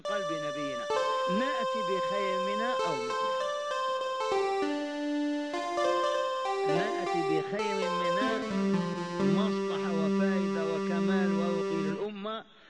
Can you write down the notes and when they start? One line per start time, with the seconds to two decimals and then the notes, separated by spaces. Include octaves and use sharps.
0.05 D5
0.90 A4
0.96 C5
2.79 A4
3.10 C5
3.40 D5
3.71 C5
4.01 C5
4.20 A4
4.32 G4
4.62 D4
5.53 F4
5.77 D5
5.84 C5
6.03 D5
6.15 C5
6.45 G4
6.69 D4
6.75 F4
7.06 G4
7.59 A4
7.82 C5
8.05 C5
8.21 C4
8.28 A3
8.42 A3
8.51 G3
8.74 F3
8.97 F3
9.20 G3